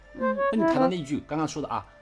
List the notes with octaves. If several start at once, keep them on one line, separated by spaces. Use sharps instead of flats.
C5
C#5
E4
C4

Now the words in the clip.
嗯，那你谈到那一句刚刚说的啊，